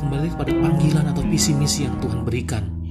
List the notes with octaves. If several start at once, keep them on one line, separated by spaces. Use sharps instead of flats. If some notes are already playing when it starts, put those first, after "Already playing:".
Already playing: D#3
C2 C3
C#3 F3
D#2 C#3
D#3 F#3
C#2 C3 D#3 F#3